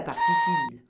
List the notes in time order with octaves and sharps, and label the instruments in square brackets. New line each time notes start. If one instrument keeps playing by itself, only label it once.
[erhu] A#5